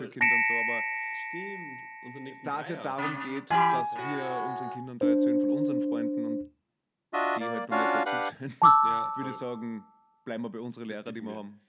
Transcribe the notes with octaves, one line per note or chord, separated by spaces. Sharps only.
A5 A#6 B6 C#7 D7 E7
C3
E3 E4 G4 G#5
A2 F#4
D4 C5
D4 F4 F#4 D#5 E5
A#3 D5
C#4 D4 F4 F#4 F5
D4 G4 B4 F5 F#5 F#6
A5 D6 E6